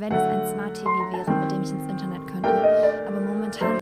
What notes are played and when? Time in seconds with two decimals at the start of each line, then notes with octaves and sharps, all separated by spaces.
0.10 D3 F#3 A3 F#5
0.86 C6
1.00 A#5
1.14 A5
1.27 D#3 G3 C4 G5
2.44 A#2 A3 D4 G4 A#4 G5
2.63 D#5
2.83 D5
3.61 F#3 A3 D4 A4 C5